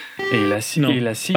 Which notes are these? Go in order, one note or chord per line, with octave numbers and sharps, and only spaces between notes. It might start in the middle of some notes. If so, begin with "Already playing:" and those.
G4